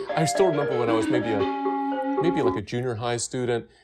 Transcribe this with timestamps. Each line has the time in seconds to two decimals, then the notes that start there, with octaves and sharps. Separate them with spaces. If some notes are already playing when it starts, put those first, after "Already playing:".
Already playing: G4
0.09 D5 F5
0.35 D5 E5
0.52 A#4
0.61 D5
0.70 A4
0.87 C#4 E4
1.00 E4
1.05 D#4
1.14 D5
1.22 C#4
1.39 C#4 G4
1.65 G4
1.92 C5
2.17 G4
2.43 F#4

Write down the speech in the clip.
I still remember when I was maybe a maybe like a junior high student